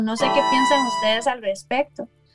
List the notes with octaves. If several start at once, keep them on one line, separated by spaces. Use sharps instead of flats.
E3 G3 A3 B5